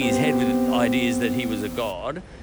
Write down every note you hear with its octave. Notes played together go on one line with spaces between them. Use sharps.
B3 C4 G4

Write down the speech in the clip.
his head with ideas that he was a god